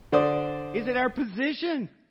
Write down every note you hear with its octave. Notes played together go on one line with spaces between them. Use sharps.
D3 C5 D5 D#6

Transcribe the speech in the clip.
Is it our position